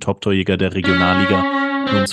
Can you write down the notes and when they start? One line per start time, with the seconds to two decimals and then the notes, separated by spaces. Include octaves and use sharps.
0.84 C#4
1.87 C4